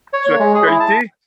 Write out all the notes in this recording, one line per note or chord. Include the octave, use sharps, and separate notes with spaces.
C#5
C#5
G#3
G#4
E4
A5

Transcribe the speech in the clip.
sur Ouais. l'actualité,